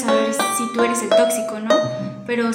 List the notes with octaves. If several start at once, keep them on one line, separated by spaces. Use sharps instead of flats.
C#4
G4
F4
E5
D#5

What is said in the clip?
saber si tú eres el tóxico, ¿no? Uh -huh. Pero